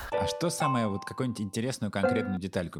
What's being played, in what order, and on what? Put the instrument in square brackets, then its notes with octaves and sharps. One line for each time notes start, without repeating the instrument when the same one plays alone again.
[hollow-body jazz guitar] B4 D5 A5
[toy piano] G5 A#5 C6
[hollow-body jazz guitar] B3 [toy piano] B4 F#5 [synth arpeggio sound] C5